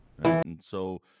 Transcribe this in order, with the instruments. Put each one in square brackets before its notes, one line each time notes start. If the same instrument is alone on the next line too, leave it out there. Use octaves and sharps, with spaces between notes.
[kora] E3